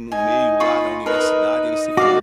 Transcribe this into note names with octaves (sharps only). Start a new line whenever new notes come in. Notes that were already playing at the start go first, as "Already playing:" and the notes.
D#4 G#5
F4 B5 C#6
D#4 A#4 B4
F#4 D5 F5 D6